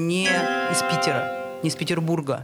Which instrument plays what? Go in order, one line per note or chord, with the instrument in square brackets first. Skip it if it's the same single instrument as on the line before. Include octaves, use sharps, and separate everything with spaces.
[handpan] G3 B3 [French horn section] C4 [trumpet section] F4 F5 [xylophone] G#6 B6 G7